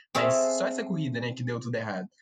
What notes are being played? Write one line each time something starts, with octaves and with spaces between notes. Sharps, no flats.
C4 G#4 A4 C#5 E5 F5